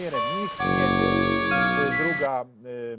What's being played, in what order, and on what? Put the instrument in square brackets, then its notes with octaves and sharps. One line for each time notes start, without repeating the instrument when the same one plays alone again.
[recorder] D5 [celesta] C#6
[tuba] F#1 [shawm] C#5 [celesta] F#5 [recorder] D6
[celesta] E4 G#4 A#4
[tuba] B1 [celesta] F5 F6 D#7
[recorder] B6